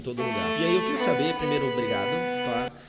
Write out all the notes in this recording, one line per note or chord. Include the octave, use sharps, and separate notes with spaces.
A3
B3
B3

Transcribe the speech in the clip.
todo lugar. E aí eu queria saber, primeiro, obrigado, claro,